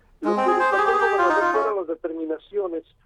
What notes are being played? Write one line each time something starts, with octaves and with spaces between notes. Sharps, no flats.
G#3
C4
G#4
C5
G4
G#4
G4
G#4
G4
F4
D#4
F4
C#4